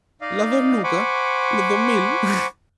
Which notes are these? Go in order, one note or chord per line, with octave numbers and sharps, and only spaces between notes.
D#4 D5 D#5 F5
C5 F#5 G#5 B5 C#6 D6